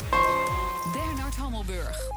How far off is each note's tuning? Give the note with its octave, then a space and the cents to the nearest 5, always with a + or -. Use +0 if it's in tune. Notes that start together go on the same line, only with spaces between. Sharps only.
F3 +0 C5 +0 C#6 -15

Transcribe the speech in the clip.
Bernard Hammelburg.